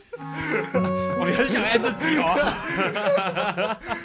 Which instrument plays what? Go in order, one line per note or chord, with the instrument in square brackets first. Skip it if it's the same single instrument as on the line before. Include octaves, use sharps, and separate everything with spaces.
[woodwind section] D#3 C#4
[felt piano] F#2 [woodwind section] C#5
[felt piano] B3
[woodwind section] A#2 D3 F#3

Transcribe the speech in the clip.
哦，你很想爱自己哦，